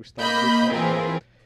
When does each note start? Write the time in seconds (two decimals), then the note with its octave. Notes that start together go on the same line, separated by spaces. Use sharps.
0.19 A#3 D#5 B5 G6
0.71 E3 C4 F4 G#4 A#4